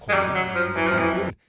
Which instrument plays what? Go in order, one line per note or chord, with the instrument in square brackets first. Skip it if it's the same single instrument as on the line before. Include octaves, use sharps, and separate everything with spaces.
[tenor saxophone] G#3
[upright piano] F#2 [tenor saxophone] G3
[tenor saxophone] F#3
F3
[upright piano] F#2 [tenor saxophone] E3
[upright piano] F2 [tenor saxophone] F3
[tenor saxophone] E3